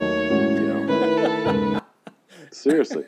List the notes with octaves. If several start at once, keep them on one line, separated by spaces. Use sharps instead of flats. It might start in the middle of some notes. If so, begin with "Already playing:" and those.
Already playing: D#2 D#3 F#3 A3 D#4 C#5
A2 E3 G#3 C#4 F#4
D#3 A3 E4 B4
A4
D#2 C#3 G#3 D#4 B4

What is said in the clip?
You know, seriously.